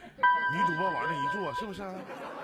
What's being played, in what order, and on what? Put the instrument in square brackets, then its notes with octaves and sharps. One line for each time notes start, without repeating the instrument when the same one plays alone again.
[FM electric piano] B5 G6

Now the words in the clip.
女主播往那一坐，是不是？